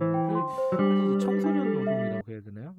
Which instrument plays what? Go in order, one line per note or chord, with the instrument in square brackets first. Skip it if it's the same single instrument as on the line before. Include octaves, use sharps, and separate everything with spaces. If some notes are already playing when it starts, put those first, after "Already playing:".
Already playing: [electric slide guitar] E3 [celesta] C5
[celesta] G5
C6
C5
[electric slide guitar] F#3
[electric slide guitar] G3 [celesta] D4
[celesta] G4
B4
D4
A4
E5